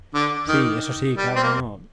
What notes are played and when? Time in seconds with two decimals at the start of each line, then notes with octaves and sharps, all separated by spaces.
0.14 D3
0.48 D#3
1.17 G3
1.35 C4
1.43 A#3